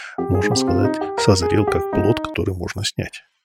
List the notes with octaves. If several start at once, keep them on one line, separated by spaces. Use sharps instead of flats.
F2 G4
F2
G#4
G#2
C3 G4
F4
D#4
G4
A#4
G#4
G4
G#2 D#4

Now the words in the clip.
можно сказать, созрел как плод, который можно снять.